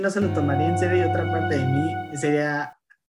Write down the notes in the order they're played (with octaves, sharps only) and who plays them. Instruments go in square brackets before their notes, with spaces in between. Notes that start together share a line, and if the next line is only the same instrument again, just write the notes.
[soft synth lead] G2 [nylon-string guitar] D#3 [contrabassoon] F3 [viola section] F#5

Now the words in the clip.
no se lo tomaría en serio y otra parte de mí sería